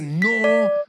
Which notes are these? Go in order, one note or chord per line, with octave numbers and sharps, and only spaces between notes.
B6
D5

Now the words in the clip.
no